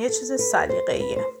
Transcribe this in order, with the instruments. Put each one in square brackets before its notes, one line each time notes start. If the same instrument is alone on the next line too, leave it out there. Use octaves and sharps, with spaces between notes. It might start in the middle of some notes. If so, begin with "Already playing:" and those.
[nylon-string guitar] A4
B4
C5
B4
C5